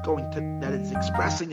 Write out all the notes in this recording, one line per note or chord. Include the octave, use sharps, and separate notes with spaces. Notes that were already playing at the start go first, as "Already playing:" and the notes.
Already playing: F2 D#5 G5
D#3
D#3
G3
F2 D#5 G5
F5 A#5
D#3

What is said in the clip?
going to that is expressing